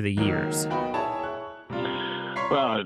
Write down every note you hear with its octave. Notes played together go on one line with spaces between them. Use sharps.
C#2 D#3 F#3 A#3
B3 D#4 F#4 F#5 G5 B5
E4 G#4 C#5 A5
C#6 F#6
C3 G3 F4
C#5 A#5 C6 C#6 B6 C7